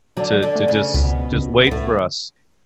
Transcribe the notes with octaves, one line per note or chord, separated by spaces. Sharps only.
D3 F#3 D4
D3 D4
A3
C#3 C#4
C#2 B2 B3
C#2
B3
C#2 A2 A3